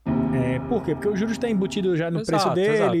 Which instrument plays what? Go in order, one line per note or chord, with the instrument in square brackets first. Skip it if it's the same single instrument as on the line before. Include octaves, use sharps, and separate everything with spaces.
[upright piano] F1 A#1 D#2 C3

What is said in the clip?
É, por quê? Porque o juros está embutido já no exato, preço dele.